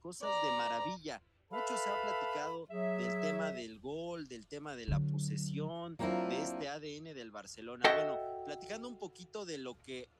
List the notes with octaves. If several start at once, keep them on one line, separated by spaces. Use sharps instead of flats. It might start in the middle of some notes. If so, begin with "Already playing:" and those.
D5 A#5
A4 B4 E5 F5 A5 B5
F#3 G#4 E5
D3 F#3
F#3 A#3 C4 D4 E4 F4
F#4 A4 D#5 E5 F#5 G5